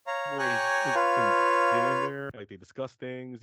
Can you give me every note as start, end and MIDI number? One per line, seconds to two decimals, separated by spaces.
0.07 0.38 73
0.07 0.38 77
0.07 0.38 82
0.39 0.95 67
0.39 0.95 73
0.39 0.95 80
0.39 0.95 82
0.39 0.95 85
0.39 0.95 90
0.95 2.05 65
0.95 2.05 71
0.95 2.05 73
0.95 2.05 77